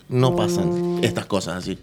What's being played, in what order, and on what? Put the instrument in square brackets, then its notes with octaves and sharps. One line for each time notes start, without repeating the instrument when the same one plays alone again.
[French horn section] F3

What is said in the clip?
no pasan estas cosas así.